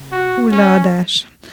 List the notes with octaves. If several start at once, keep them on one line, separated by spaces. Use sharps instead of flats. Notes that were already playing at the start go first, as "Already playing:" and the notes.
F#4
C#4